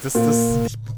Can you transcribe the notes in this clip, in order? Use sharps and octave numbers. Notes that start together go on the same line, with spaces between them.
A#2